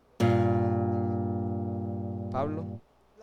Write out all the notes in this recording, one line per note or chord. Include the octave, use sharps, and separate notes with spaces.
G2 A#2